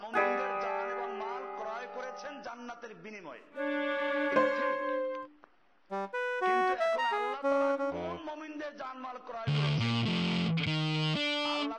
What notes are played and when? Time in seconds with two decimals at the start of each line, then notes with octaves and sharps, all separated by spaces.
0.13 G3 G#4 F#5
3.56 D4 C#5
4.36 C5
5.91 G3
6.14 B4
6.42 F#4
6.80 E5
6.98 A#5
7.12 G#4
7.43 C#4
7.79 C#4
7.91 F2
9.48 D2
9.80 A#2
10.06 F3 A3
10.67 D#3
11.16 D4